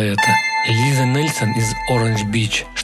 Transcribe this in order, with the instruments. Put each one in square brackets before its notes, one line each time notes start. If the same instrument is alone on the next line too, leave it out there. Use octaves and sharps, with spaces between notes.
[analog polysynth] A5 C7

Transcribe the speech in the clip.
это. Лиза Нельсон из Оранж-Бич,